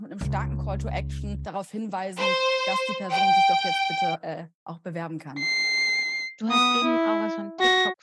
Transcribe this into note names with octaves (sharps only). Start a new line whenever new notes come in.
C#2
C5
G5
C7
B3 D#6
E4
F#4 A#6